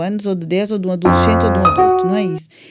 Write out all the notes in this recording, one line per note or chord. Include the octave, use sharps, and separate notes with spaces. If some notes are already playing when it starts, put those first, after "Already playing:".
F2
D#6
F#4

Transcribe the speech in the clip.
anos, ou de 10, ou de um adolescente, ou de um adulto. Não é isso.